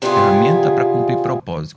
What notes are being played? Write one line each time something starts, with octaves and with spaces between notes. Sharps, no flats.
C3 G3 B3 E4 F4 G#4